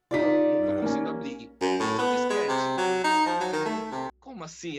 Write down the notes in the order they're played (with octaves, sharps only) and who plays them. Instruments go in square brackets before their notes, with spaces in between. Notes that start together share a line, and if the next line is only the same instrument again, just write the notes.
[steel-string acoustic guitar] D#4 G4 D5 [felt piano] F4 B6
[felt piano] A#3 C#4
[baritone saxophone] F#2
A2
B3
G#3
C3
F#3
D#4
F3
F#3
D#3
A3
C3